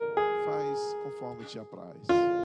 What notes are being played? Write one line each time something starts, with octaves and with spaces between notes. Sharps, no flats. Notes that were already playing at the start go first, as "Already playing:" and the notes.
Already playing: A#4
G#4
F4